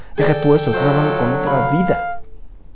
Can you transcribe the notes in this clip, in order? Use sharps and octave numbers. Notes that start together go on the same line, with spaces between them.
G#4 A4 D5 G5
D3 F#3 F4 C5 D#5
F5 B5